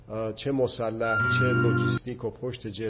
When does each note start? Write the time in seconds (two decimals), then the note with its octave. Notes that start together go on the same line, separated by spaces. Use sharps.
1.03 F6
1.20 G2 B2
1.45 F4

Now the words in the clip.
چه مسلح چه لوجیستیک و پشت